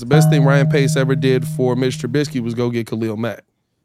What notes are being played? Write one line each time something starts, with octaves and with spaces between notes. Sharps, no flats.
D#3 F#5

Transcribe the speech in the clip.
The best thing Ryan Pace ever did for Mitch Trubisky was go get Khalil Mack